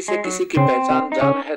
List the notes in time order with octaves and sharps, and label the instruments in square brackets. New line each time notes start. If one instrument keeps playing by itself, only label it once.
[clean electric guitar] G#3
F#3
[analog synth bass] C#3 [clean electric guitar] C4
[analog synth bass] C3
[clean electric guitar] D#4
[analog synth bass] C#3 [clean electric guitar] C#4